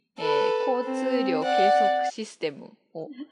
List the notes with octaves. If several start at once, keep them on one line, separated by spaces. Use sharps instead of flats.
A4 B4
C4
D5 F#5